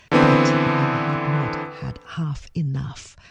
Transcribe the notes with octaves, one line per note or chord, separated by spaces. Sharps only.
D3 E3 B3 C4